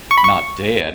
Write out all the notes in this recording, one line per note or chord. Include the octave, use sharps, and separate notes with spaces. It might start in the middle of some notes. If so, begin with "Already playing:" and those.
C#6
B5
C#6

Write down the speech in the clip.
not dead.